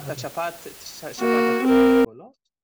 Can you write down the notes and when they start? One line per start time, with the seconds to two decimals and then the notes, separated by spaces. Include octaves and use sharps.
1.20 A#3 F#4
1.63 C4 A#4